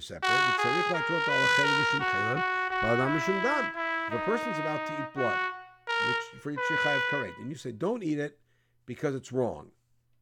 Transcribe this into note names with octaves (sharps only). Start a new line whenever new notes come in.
F#4
G#4
A#4
B4
A#4
F#4
F#4
F#4
E4
E4
D#4
F#4
A#4
B4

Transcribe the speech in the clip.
separate. If a person's about to eat blood, which for of karet, and you say, don't eat it because it's wrong,